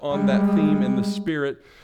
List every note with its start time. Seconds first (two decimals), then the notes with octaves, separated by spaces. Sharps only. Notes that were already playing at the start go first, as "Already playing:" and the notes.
0.12 G3 G#3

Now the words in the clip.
on that theme in the spirit,